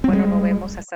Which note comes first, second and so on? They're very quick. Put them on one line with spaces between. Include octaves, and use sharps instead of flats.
C4 G3 G#3